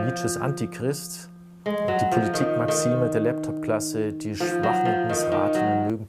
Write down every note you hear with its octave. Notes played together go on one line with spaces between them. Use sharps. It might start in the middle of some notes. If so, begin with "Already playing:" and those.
Already playing: F3
G#3
F#3
F3
D#3
D#3
F3
F#3
F3
D#3
D#3
F#3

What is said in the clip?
Nietzsches Antichrist, die Politikmaxime der Laptop-Klasse, die Schwachen und Missratenen mögen